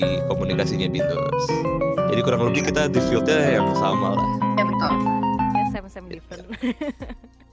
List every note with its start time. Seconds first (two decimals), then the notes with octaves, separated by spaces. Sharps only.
0.02 E2 C3 C#5
0.51 E2 C3 D#3 F#3
0.99 D#2 C#3 D5
1.17 C#5
1.32 B4
1.48 D#2 C#3 E3 A#4
1.65 C5
1.81 C#5
1.97 F2 C#3 F#3 D5
2.46 F2 C#3 F#3
2.95 F#2 D#3 G3 C4 E4
3.44 F#2 D#3 G3 C4 E4 E5
3.60 A#5
3.76 B5
3.92 B2 G#3 C4 C6
4.17 B5
4.41 B2 G#3 C4 B5
4.57 C6
4.73 B5
4.90 B2 G#3 C4 C6
5.06 A5
5.23 A#5
5.39 B2 G#3 C4 A5
5.55 G#5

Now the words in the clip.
komunikasinya Binus. Sih. Jadi kurang lebih kita di fieldnya yang sama lah. Ya betul. Ya same same different.